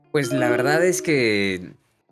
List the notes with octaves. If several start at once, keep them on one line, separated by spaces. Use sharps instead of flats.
F4
D#5
D#4
F#4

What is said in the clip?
Pues la verdad es que